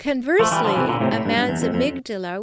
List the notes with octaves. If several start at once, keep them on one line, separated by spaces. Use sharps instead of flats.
F3 A3
E3 G3
D3 F3
C3 E3
A#2 D3
A2 C3
A2
G2
G2
E2
F2
F2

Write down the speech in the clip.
conversely, a man's amygdala,